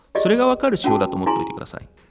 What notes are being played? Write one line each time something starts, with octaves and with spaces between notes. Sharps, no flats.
F4 G4 G#4 D5 D#5
C#4 F4 F#4 G5 A5
E4 F4 G#4 G#5 A#5 C6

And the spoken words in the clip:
それが分かる指標だと思っておいてください。